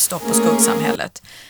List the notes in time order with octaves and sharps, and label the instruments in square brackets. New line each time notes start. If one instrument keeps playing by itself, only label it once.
[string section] A3 A#3 C#4 G#4 A#4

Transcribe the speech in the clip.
stopp på skuggsamhället.